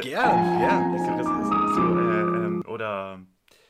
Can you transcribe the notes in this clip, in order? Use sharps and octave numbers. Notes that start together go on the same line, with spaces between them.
F3 G#5
G#5
C4 A#5
D#4
D6
G#3
D#6
F3 D6